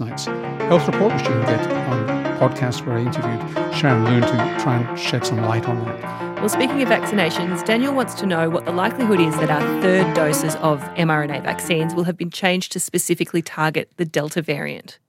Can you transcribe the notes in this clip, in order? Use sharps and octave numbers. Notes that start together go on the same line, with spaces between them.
C#2
F3 A#3
C#2
C#3 A3
C#2
F3 A#3
C#2
C#3 C4
C#2
D#4
F3
C#4
C#2
C#3 C4
C#2 C#4
F3 D#4
C#2 D#4
C#3
D#2
F3
D#2
D#4
C#3 F4
D#2
F3 D#4
D#2
A2 A4
A1 F#4
F3 D#4
A1 F4
A2
A1
F3
A1
A#2 F#4
A#1
F4
F3
F#4
A#1
A#2
A#1
F3
A#1
A2 F4
A1
F3
A1
A2
A1
F3
A1
A#2
A#1
F3
A#1
A#2
A#1
F3
A#1
D#3 A4
D#2
C4
D#2
A#3
D#3
D#3 A#3
D#2 A3
D#2 C4
D#3 C#4
D#3 D#4
F2
F2
D#3
D#3
F2
F2
D#3
A2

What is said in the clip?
night's health report, which you can get on podcast where I interviewed Sharon Lewin to try and shed some light on that. Well, speaking of vaccinations, Daniel wants to know what the likelihood is that our third doses of mRNA vaccines will have been changed to specifically target the Delta variant.